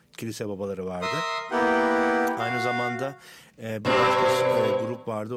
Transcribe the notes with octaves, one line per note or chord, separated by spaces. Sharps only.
A#4 E5 C6 D#6
A#3 B3 E4 G4 F#5 G5
F#4 F5
G2 B2 C4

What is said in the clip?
kilise babaları vardı. Aynı zamanda e, bir başka e, grup vardı.